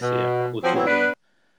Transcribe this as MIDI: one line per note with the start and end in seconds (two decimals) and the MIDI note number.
0.02 0.47 47
0.63 0.72 53
0.63 0.72 54
0.63 0.72 60
0.75 0.87 52
0.75 0.87 54
0.75 0.87 59
0.75 0.87 60
0.75 0.87 64
0.87 1.09 59
0.87 1.09 62
0.87 1.09 71